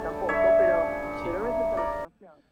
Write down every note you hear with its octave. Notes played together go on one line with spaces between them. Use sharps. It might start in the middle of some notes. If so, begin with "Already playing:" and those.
Already playing: G2 D3 A3 C#4 A4 C#5
G3
G2 C#5 E5
G2
F3
C#4
G2
A#3
E3
G3
C#3 A#4 D5